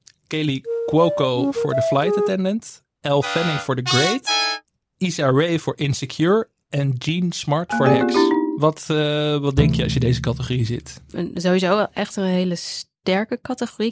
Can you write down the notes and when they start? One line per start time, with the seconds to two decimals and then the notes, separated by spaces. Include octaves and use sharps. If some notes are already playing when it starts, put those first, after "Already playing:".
0.66 A#4
0.98 D5
1.35 C#4
1.55 A#4
1.71 E5
2.03 G#4
3.23 D4 B4 F5 G5 D#6
3.87 F#4
4.28 D#4 E4 A4 G#5
7.70 A#3 G#5
7.84 C4 G4 G#4 D5 G#5
8.00 B3 F4
8.14 D4 E4 G4
8.31 D#4
9.57 D2 C3 E3 A3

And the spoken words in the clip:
Kaylee Cuoco voor The Flight Attendant, Elle Fanning voor The Great, Issa Rae voor Insecure en Jean Smart voor Hex. Wat, eh, wat denk je als je deze categorie zit? Sowieso echt een hele sterke categorie.